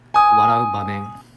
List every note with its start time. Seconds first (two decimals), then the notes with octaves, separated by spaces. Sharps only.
0.14 G#5 D#6